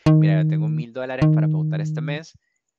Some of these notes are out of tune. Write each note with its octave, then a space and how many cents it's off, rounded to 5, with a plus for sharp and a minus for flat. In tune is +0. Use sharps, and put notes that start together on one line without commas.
D#3 +0
D#3 -10